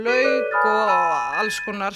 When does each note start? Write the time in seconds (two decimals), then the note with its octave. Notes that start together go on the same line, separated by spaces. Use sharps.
0.07 G4 A#4 D6 B6 D#7 G7
0.24 A4 B4 C#5 D5 D6 F#6
0.51 G#5 B5 D#6 F6 A6
0.87 G#5 B5 E6 A6 D#7
1.32 G#6 A6 D#7